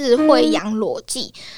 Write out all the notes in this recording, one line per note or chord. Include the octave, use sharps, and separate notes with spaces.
D#4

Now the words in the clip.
智慧洋逻辑，